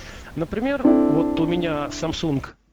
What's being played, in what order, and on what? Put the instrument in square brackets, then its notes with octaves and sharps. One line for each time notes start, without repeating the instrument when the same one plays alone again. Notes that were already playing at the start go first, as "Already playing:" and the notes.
[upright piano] C4 D4 E4 A4